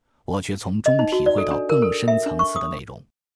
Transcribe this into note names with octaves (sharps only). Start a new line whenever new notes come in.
D#5
D#4
F#4
D5
A4
D4
A#4
A4
E5
D4
C#6
D#6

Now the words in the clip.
我却从中体会到更深层次的内容。